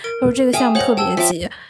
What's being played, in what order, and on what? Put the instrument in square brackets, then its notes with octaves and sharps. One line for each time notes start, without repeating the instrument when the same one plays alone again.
[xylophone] A#4 D7
[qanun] G#4 E5 F5 [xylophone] G5 G#5 D#6
[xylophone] C5 F#5 F#7 [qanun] C#5 A#5
[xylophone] G5 A5 E6
[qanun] F3 E5 D6 [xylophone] G5 B6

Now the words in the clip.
她说这个项目特别急。